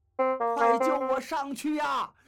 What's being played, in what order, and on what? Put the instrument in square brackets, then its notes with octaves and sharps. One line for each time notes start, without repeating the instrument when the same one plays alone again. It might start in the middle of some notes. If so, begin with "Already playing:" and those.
[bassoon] C4
A#3
A#3
C4
C4